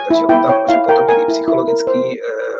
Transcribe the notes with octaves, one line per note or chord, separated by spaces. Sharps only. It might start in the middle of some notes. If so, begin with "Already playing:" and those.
Already playing: G#5
E4
E4 G5
C#5 G5
E4 F5
A#4 G5
A#4 G#5
E4
E4
A#4
C5